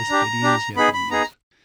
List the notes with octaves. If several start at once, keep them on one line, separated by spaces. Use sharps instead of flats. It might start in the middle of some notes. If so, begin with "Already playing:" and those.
Already playing: A#5
D4 G4
D4 G4
B3 D#4 G#4 B5
B5
B3 D#4 G#4 A#5